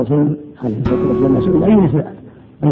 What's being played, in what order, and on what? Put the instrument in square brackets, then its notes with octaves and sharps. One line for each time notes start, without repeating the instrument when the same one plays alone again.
[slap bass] D1 A2 F#3 [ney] F#4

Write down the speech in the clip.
الله عليه وسلم عليه الصلاة والسلام سئل أي أن